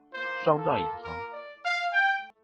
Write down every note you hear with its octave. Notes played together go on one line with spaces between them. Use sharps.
A#3 F4 C5
A4
A#4
D5
F5
G5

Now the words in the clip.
霜状眼霜。